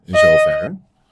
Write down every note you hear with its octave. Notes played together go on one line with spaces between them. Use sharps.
D#5